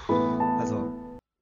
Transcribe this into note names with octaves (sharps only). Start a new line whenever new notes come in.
A2 E3 B3 B5
A5